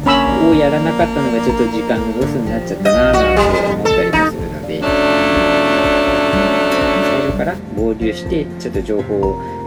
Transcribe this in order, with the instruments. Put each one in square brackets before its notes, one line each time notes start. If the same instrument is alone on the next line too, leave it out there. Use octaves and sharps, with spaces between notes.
[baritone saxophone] A#3 [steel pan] C#4 B5 E6
[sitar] D#5
F#4
G3
A4
D#4
[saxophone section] F#3 A3 C#4 D4